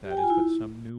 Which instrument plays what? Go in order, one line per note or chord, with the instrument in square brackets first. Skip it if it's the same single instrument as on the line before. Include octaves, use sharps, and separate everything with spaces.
[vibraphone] G4
G5
G#5
F4
E4